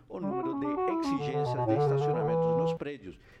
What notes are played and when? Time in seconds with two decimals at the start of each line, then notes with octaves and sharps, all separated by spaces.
0.22 G3
0.32 F#4
0.42 E4
0.52 C#4
0.63 D4
0.77 F#4
0.90 E4
1.04 C#4
1.18 D3
1.32 D3
1.46 B2
1.56 B2
1.66 A2
1.76 D3
1.87 C#3
2.01 D3
2.14 E3
2.21 D3
2.28 E3